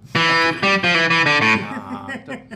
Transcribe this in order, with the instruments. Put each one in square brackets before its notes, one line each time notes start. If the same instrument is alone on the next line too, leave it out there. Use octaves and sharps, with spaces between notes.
[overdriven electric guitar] E3
G3
F3
E3
E3
D3
A2